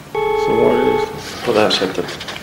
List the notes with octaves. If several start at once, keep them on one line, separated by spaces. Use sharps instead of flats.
G#4 A4 C#6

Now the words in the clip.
så var det På det här sättet.